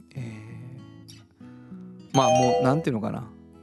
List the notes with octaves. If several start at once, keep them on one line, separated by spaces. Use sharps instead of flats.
G5
D#5
G5
F5
B4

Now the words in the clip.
えーまあもうなんていうのかな。